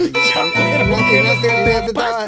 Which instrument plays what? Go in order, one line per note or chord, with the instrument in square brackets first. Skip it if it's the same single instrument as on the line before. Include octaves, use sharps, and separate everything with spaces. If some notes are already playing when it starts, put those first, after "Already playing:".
[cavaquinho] B4 A5 B5 [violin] E6 [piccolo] D7
[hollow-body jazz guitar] A#2 G3 [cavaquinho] B4 A#5 [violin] E5
[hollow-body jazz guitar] B2 [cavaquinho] C#5 B5 [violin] E6 [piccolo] D7
[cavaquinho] A#4 [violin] F5 [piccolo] D7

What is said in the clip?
Ya, En- pero en- en- ¿qué es lo en- que en- te estaba